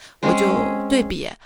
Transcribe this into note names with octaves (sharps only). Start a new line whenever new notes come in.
G#3 C4 C#4 G#4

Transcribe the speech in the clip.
我就对比